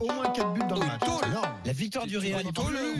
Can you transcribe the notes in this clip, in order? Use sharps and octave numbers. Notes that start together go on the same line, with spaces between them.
D4
B3
G#3
B3
C#4
B3
C#4
D4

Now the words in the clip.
Au moins 4 buts dans Oh, le match. tôle. C'est énorme. La victoire du Real est plus.